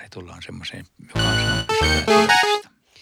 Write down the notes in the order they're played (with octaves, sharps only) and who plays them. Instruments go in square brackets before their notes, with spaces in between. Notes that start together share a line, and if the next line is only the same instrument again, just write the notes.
[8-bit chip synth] A1 F#6
A4
D#2 G6 C#7
A3 G#4
F#5 G#5 A#5
G#4